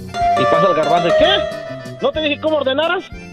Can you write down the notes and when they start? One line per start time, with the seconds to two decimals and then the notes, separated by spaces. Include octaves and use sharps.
0.14 F5
0.36 D5
0.83 F5
0.97 E5
1.10 D#5
1.24 E5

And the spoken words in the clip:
Y pasa el garbanzo, ¿y ¿qué? ¿No te dije cómo ordenaras?